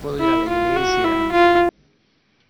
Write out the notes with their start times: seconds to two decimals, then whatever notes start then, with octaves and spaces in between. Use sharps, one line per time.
0.20 E4
0.49 F4
0.76 F#4
1.04 E4
1.32 F4